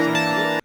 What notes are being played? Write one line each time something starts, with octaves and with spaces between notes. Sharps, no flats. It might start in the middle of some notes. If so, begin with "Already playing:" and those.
Already playing: E3 A#3 D4 A#5
A5